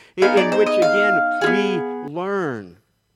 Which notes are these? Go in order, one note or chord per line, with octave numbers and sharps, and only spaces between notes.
B3 D#4 G#4 F5
D5
C5
D#5
F5
B3 F4 G#4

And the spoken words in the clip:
in which, again, we learn